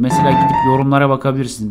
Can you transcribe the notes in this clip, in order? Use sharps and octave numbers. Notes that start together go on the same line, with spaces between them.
G1 F2 C#3 E3 A5
A5
A#5